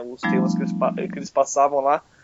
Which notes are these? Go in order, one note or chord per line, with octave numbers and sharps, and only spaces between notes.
F3 G3 A3 B3 D4 E4